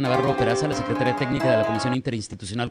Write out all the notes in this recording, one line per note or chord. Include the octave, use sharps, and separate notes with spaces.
G2 F4
G4
C4 F4
G4
G2
G2 C4
G#3
C#4
G#3
G#2 E4
G#3
C#4